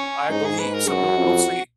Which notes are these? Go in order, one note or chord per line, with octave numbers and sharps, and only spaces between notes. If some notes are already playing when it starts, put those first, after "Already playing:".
Already playing: C#4
G#2 D#4
G#4
B4
A#4
F#2 F#4
F2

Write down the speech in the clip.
I believe so. We'll we'll see.